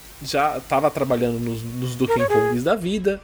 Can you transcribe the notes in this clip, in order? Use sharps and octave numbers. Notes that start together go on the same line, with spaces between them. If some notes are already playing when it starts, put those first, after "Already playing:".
A#4
C#5
G#4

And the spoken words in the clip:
já estava trabalhando nos, nos Donkey Kongs da vida.